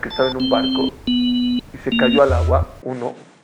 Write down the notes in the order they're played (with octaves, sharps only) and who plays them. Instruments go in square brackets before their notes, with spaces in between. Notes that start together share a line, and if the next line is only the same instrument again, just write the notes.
[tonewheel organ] A5
C4
B3
A#3
E2